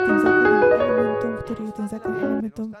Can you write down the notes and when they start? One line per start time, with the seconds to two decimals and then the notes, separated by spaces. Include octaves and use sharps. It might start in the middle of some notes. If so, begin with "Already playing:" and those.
Already playing: F#4
0.09 D#4
0.26 F#4
0.45 G#4
0.62 B4
0.71 D#5
0.80 C#5
0.89 B4
0.98 G#4
2.05 F#4
2.23 C#4